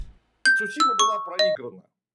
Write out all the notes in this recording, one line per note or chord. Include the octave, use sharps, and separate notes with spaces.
G6
E6
C#6
D#5